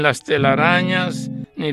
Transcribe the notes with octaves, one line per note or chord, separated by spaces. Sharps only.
C3 D#3 E3 G3 A3 C4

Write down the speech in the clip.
las telarañas, ni